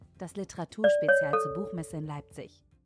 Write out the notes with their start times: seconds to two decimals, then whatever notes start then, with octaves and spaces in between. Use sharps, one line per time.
0.84 D5
1.08 C#5
1.33 A4